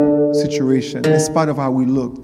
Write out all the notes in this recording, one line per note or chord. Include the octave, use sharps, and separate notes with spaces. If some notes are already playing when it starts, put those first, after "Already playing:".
Already playing: D3
D#3